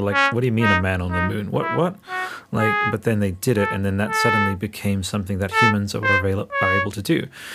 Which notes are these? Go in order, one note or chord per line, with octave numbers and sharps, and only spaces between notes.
C#4
D#4
D#4
E4
F#4
G#4
A4
A4
A4
C5
C#5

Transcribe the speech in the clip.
Like, what do you mean a man on the moon? What what? Like, but then they did it, and then that suddenly became something that humans are avail- are able to do.